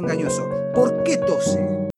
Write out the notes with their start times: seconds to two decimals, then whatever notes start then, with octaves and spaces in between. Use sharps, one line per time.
0.03 C#3 F#3 A#3 D#4 B4
0.26 C5
0.51 C#5
0.74 C#3 F#3 A#3 D#4 C#5
0.98 C#5
1.22 C#5
1.46 G2 D#3 F#3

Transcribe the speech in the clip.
engañoso. ¿Por qué tose